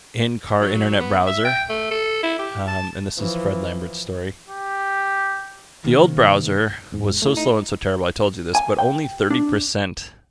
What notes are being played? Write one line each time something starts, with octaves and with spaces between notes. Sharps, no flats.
F#3
B3
E5
G5
A3
A4
E4
G4
A5
E3 F3
G4
C3 D#3 A#3
E2 G#2
A3 E4
D#4
G#5
G5
D4